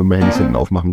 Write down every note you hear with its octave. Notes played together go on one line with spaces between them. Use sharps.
A#2 F3 A#3 D4
C4